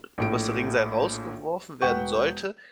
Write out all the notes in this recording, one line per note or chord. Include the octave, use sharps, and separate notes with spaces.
A#1 A2 D7
E1 B4 F#5 G5 C#6 G6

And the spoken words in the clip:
oberste Ringseil rausgeworfen werden sollte,